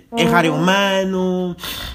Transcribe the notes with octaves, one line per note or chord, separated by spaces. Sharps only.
A#3
C4